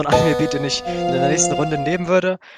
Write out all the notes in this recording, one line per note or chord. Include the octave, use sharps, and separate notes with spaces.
B3 B4 D#5 A5
F3 F5